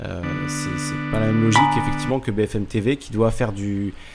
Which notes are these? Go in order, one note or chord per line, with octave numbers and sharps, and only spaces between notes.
D3 B3 D4
G#5 A#5 B5 D#6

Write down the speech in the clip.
c'est pas la même logique effectivement que BFM TV qui doit faire du